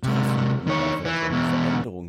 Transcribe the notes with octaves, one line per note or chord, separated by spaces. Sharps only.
C3 G#3
D#3 C#5
E3
E2 B2